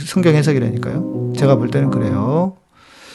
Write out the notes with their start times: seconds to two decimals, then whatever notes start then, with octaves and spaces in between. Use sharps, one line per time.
0.16 B2
0.41 G3 C4 D#4
0.65 B2
0.89 G3 C4 D#4
1.13 B2
1.37 G3 C4 D#4
1.61 B2
1.85 G3 C4 D#4
2.10 C3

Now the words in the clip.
성경 해석이라니까요. 제가 볼 때는 그래요.